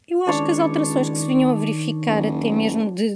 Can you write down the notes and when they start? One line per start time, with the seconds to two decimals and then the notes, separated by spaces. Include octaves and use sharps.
0.27 C#2 D#3 D4 C#5
2.07 F#1